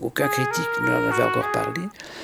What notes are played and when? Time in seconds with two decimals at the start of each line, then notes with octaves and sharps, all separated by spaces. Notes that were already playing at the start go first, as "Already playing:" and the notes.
0.20 G#4
0.51 A#4
0.81 A#4
1.11 F#4
1.42 G#4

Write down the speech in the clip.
aucun critique n'en avait encore parlé.